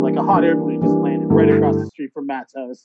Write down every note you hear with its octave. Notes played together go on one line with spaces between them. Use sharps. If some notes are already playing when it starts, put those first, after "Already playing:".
Already playing: E3 G3 A#3 D4
E3 G3 A#3 D4
E3 G3 A#3 D4
G2 D3 A3 E4